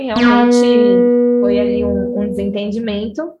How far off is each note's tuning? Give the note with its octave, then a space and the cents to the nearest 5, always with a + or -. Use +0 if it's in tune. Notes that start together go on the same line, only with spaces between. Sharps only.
B3 -30